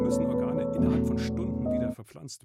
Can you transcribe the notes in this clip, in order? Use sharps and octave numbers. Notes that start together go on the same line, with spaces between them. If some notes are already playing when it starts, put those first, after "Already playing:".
Already playing: E2 B2 A3 C#4 A4 B4
C#5
B4
C#5
E2 B2 A3 C#4
D#5